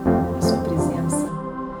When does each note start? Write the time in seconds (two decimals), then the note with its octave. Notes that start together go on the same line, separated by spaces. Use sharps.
0.06 F2 F3 A3 C4
0.42 F2 F3 A3 C4
0.76 F2 C3 F3 D4
1.12 D4